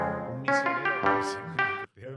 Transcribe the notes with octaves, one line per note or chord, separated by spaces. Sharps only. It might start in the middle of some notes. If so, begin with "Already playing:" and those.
Already playing: F2 C#3 G#3 C4
C#4
F4
G4
G2 G3
G4